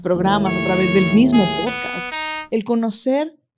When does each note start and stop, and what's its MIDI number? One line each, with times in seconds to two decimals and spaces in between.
0.13 1.77 39
0.13 1.77 45
0.46 1.16 73
1.33 1.64 68
1.67 2.09 59
2.12 2.41 63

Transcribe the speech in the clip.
programas, a través del mismo podcast, el conocer